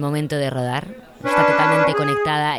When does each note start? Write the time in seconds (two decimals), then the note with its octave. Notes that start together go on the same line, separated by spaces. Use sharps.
1.24 C#4 D4 B4
1.93 G#4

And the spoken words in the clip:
momento de rodar, está totalmente conectada